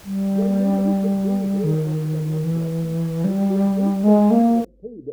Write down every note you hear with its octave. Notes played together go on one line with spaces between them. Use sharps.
G3
D#3
E3
G3
G#3
A#3